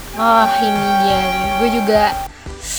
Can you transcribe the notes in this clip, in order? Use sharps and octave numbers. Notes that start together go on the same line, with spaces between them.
C#4 G5